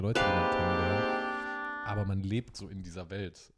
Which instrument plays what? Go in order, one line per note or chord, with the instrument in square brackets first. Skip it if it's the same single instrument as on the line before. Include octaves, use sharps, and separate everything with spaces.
[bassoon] G#2 [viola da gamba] A#3 C4 G4 [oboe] D4 [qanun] B4 F5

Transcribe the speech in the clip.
Leute, die man kennenlernt. Aber man lebt so in dieser Welt.